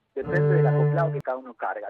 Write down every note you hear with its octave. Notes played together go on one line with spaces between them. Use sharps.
D3